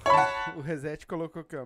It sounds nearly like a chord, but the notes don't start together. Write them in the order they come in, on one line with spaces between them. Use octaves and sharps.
C#5 B5 A5 F#5